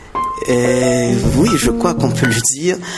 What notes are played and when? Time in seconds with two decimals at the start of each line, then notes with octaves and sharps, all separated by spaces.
0.15 C6
0.65 C5
0.82 E5
1.07 G3
1.23 G1
1.47 E6
1.62 A#3
1.97 E1
2.23 F#6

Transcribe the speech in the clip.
Oui, je crois qu'on peut le dire.